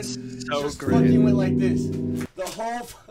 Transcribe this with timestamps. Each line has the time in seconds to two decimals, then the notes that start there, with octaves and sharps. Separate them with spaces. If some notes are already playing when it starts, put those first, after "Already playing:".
Already playing: E1 E2 C3 G3
0.86 G1 F#2 D#3 G3 B3